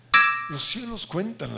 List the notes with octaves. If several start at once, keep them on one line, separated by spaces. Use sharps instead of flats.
D6 E6 G#6 A#6 D7 E7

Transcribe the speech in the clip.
Los cielos cuentan